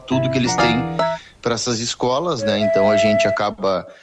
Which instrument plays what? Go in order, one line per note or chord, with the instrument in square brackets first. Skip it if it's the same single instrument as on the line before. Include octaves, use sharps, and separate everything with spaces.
[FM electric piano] G#1 C3 [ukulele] E4
[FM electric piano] F3 [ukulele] D4 A#4 F#5
[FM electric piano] D2 E3 A#5 [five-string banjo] G#4 D5 F5
[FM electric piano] E3
[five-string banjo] E5 [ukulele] A#5 [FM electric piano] F#6 G#6
[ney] C#5
E5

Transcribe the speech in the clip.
tudo que eles têm para essas escolas, né? Então a gente acaba